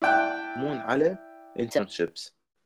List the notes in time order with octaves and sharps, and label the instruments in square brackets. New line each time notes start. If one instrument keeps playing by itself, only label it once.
[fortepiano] E4 D5 G5 A5 F#6